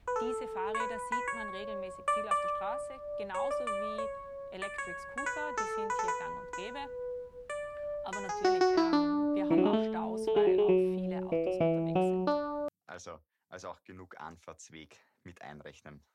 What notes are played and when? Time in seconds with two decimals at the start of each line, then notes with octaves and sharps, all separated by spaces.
0.08 B4
0.16 A4
0.75 C#5
0.80 B4
1.12 B4
1.28 C#5
2.08 D5
2.31 D5
3.34 C#5
3.51 D5
3.67 D5
3.98 C#5
4.62 D5
4.78 C#5
5.18 C#5
5.26 B4
5.58 A4
5.90 B4
5.99 A4
6.08 B4
6.53 B4
7.50 D5
8.13 B4
8.29 G#4
8.45 F#4
8.61 F#4
8.77 E4
8.93 D4
9.50 E3
9.58 F#3
9.65 G#3
9.73 A3
10.27 A3
10.36 G#3
10.47 F#3
10.58 G#3
10.69 F#3
11.32 E3
11.46 F#3
11.60 E3
11.95 F#3
12.27 D4